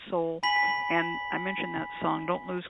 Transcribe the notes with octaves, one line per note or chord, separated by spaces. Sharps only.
G#5 B5 B6 F#7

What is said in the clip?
soul, and I mentioned that song "Don't Lose